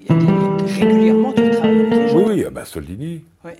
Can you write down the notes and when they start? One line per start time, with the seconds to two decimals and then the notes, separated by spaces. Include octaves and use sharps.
0.10 E3
0.28 G3
0.82 A3
1.37 A#3
1.64 A3
1.92 A#3